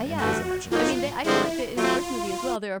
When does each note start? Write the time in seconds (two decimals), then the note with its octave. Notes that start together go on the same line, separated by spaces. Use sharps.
0.18 G2 E3 A3 F#4
0.71 A2 F#3 A#3 D#4 F4
1.24 G2 D3 F3 G#3 C4 E4
1.76 F#3 A3 C4 F4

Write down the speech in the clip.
Uh, in his imagination. I mean, they, I feel like that in the first movie as well, there are